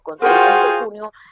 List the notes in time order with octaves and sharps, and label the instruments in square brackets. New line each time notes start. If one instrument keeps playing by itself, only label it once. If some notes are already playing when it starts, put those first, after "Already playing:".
[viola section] F4 F#4 C5 [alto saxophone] G#4 [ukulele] A#4 G5 [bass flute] F#5